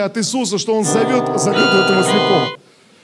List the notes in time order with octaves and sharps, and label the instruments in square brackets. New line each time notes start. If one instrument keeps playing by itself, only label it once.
[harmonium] C3 D#3 B3 [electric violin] D4
[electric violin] B4 F6
B4 C6